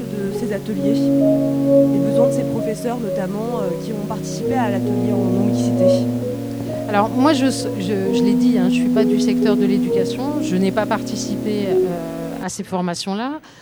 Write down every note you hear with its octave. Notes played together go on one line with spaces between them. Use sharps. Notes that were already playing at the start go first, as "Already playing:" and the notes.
Already playing: C#3 F#3 A#3
G#4
C#3 E3 A#3 C#4
D#5
C#5
C#5
D#3 F#3 C#4 D#5
C#5
B4
A#2 G#3 B3 A#4
G#4
C#5
A#2 A#3 C#4 B4
D#5
B4
B4
E3 B3 A#4
G#4
G#4
B2 G#3 C#4 A#4
D#4
D#4
E4
E3 A#3 C#4 F#4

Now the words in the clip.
de ces ateliers? Les besoins de ces professeurs notamment euh, qui ont participé à l'atelier en non-mixité? Alors moi, je, l'ai dit, hein, je ne suis pas du secteur de l'éducation, je n'ai pas participé euh, à ces formations-là.